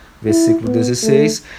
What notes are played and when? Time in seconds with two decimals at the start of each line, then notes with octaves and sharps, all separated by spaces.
0.29 E4
0.65 B3
1.03 A3